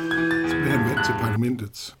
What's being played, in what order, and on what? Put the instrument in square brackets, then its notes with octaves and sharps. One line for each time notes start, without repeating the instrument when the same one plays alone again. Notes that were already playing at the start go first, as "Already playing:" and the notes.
Already playing: [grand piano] E3 G6
G#6
E3
A6
E2
G#6
G2 G#6
G2 F#6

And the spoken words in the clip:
så bliver han valgt til parlamentet.